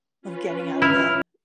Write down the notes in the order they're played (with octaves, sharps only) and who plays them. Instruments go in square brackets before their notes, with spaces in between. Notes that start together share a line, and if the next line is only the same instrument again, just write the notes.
[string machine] C#4 F4 B4
[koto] E4 [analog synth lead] F6